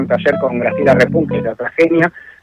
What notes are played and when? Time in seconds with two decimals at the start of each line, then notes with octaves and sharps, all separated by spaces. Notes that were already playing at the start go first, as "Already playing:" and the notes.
Already playing: G#2 F3 G#3
0.33 E5
0.71 C5
0.81 F2 C#3 F#3 A3 C#4 B4
1.31 B4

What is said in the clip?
un taller con Graciela Repun, que es otra genia,